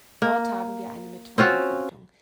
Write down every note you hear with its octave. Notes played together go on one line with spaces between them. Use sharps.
A#3
C4 C#4 F4 F#4